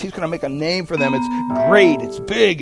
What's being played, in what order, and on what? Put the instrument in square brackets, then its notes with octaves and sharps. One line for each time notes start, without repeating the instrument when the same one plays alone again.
[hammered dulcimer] D5
[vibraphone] B3 A#5
[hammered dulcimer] G3 E4 A4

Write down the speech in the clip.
He's going to make a name for them. It's great. It's big.